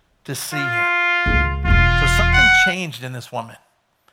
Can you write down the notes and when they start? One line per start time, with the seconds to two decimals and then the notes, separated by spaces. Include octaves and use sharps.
0.53 F4
1.26 C#2
1.65 E1 E2 F4
2.33 F#5